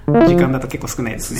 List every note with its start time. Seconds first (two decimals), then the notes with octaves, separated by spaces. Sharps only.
0.08 D3
0.14 A#3
0.21 E4
0.27 F3